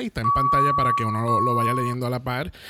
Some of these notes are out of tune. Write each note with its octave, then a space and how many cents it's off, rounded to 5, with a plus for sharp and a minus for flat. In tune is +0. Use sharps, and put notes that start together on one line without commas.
C#6 +40
C#6 -5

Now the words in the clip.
Y está en pantalla para que uno lo, lo vaya leyendo a la par.